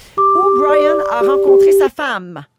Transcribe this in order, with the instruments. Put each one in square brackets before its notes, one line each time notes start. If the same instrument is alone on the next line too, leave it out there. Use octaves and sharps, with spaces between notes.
[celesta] G4 D6
G4
D5
D5
G4
G4